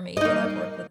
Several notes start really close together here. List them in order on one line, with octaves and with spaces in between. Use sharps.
D#5 D#4 A#3